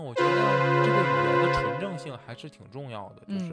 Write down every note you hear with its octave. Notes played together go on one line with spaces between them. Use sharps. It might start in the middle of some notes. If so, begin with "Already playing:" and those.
C#3 F4 B4 C5